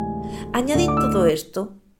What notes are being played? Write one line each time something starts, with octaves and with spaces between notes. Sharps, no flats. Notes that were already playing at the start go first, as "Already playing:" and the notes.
Already playing: D2 C3 E3 G#3 G#5
D2 D3 A3
D6
E6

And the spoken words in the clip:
Añadid todo esto